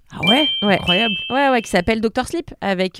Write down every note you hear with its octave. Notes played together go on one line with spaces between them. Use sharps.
D7 G7
E7 F#7 G7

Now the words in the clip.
Ah ouais, Ouais. Incroyable. Ouais, ouais, qui s'appelle Doctor Sleep avec.